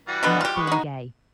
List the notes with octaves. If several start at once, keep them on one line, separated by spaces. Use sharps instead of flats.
E3 G3 F#4
B2 D3 B3
F4 G4
G#3 B4 C#6
D#4 F#4